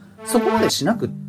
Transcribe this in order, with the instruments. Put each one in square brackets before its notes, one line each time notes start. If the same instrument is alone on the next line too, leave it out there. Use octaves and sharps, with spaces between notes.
[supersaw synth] A3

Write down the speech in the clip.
そこまでしなくっ